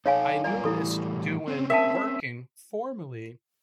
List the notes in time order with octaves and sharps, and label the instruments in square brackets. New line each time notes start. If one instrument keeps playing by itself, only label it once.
[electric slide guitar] D#4 A4 [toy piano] C#5 F5 G#5
[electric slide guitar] G3 F4 A#4 [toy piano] D5 G#5
[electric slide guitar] A2 E3 G3 [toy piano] E4 A4 C#6
[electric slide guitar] C4 C#4 C5
[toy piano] A#4 G5 A5 [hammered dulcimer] E5